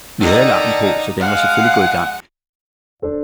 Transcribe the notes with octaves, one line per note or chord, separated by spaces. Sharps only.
D3 D#3 D#4 A4
G#3 F5 F#5